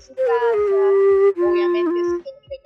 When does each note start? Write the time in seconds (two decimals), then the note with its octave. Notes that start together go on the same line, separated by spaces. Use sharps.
0.18 C5
0.27 A#4
0.41 A#4
0.54 G#4
0.68 G4
1.37 F4
1.86 D#4
1.90 F4